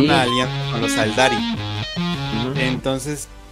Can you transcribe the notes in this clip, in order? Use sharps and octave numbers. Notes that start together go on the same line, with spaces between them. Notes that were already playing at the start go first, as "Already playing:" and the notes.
A2
C6
C#3
C#4
G#2
G#4
A#3
G#2
D#5
F3
C#3
D#2